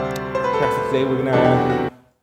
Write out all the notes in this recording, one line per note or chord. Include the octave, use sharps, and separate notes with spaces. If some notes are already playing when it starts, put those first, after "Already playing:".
Already playing: D2 C3 G3 C4 C5 D5 E5
C5
B4
A4
B4
E2 C3 F#3 B3 D4 A4
G4
F#4
F#4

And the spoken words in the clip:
yeah, so today we're gonna